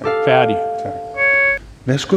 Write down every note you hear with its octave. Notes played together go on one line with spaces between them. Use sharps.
G4 A4 F5
C#5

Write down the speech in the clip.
Færdig. Tak. Værsgo.